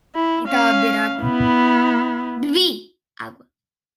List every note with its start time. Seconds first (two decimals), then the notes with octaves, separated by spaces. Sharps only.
0.15 E4
0.48 C#4 F5
1.20 B3 E4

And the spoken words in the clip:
e estava a beber água. Bebi água.